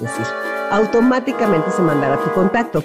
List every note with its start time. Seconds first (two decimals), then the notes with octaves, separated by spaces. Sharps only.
0.05 A3 C#4 D5
1.28 D#3 G#3 A#3 B3 G#4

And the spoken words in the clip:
decir. Automáticamente se mandará tu contacto,